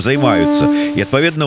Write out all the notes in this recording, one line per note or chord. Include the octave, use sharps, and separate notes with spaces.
D4